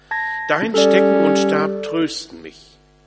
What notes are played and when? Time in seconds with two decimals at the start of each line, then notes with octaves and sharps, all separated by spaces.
0.11 A5 G#6 A#6
0.74 G3 C#4 A4 D5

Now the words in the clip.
Dein Stecken und Stab trösten mich.